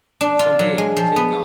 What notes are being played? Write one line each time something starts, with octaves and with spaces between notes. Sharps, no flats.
D4
F4
F#3
G#3
F3
B3